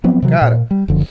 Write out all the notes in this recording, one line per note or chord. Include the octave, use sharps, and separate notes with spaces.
F3 F#3 B3 C4
C3 E3 F#3
A#2
G3
F#1 D3 F3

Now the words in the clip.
Cara,